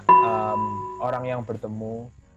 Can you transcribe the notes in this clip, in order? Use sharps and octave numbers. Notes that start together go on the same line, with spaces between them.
F#4 B5